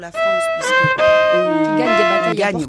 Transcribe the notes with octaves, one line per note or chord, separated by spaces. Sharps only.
E5
C5
C5 D#5
D#4
F4 E5